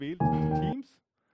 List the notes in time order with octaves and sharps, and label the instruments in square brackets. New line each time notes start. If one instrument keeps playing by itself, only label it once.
[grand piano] F1 D#2 D#3 A#3 G#5
G5